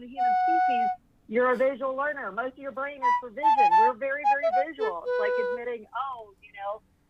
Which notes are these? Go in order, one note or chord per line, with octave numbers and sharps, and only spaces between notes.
F#5
B5
A5
G#5
A5
G#5
E5
F#5
A4
B4